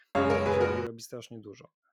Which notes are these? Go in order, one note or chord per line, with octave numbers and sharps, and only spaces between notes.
F#2 C#3 G#3 C#5 F5
A#4 C#5
G#4 B4
F#4 A#4